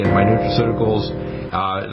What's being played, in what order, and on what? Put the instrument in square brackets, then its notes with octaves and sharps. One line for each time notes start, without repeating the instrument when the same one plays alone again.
[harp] D#1 C2 B3 C4 F4 B6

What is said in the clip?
and my nutraceuticals, uh,